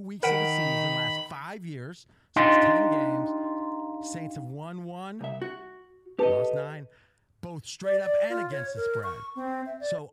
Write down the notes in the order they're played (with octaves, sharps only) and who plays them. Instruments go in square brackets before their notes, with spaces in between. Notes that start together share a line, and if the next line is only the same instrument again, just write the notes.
[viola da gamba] D#3 [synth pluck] A#4 F#5 D7 [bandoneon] B5
[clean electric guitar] D4 D#4 F4 G4 D#5 C6
[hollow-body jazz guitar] C2 E5
F#4
[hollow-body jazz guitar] G4 A4 D#5 [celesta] B4 A5
[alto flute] D5
D5
F4
C#5
A#4
C#6
C4
E5
D5